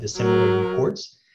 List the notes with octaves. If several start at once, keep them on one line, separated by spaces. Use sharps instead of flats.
F#3 A#4